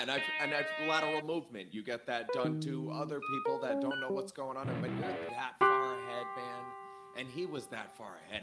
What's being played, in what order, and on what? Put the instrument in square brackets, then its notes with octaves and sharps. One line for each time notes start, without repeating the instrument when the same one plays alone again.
[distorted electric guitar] D#4
[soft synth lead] B4
D#3
D#6
A#4
C#4
F#6
G3
[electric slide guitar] B2 D3 E3 F3 A3 C#4
B2 G3 E4
C#4 F#4 A#4 D5 F5 F#5
G#4 B4 D5
G#5
[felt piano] G4 C6 D6 F#6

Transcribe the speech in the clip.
and I've and I've lateral movement. You get that done to other people that don't know what's going on, and when you're that far ahead, man, and he was that far ahead